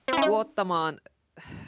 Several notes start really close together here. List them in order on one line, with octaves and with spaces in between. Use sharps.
C4 E4 C#4 D#4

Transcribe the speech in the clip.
tuottamaan